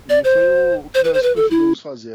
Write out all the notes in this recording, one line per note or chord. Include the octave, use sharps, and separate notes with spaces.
D5
C5
C5
B4
C5
B4
A4
E4